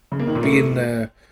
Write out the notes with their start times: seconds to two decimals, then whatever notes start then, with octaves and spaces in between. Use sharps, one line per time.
0.12 C#3
0.19 A#3
0.27 D#3
0.35 A#2
0.43 A3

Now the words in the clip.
being the